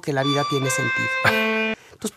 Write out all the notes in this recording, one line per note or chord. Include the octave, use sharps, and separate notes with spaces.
D6
C5
A3